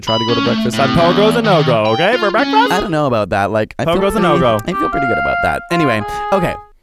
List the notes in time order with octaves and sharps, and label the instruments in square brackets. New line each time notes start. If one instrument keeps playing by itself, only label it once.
[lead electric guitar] B5
C#4
A3
A2
E2
D#3
G5
F4
C#4
G#4
[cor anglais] A4
G4
G4
F5
F4
G#4